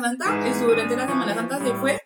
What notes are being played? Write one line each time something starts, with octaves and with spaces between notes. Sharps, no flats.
G#2 E3 D#4 G#4 B4 E7
G#1 D4 D#7
E3 F3 C#6
A2 G3